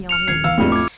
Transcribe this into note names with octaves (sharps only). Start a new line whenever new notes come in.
F6 C#7 F7
D#1 G#6 C7 C#7
E2 F5 E6
F2 A2 B3 D4 G4
F3 D6 G#6